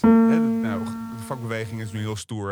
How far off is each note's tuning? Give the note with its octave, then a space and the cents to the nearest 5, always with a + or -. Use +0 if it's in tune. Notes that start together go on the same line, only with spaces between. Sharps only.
A#3 -45